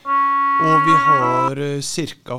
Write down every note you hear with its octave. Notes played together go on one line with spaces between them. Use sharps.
C#4
E4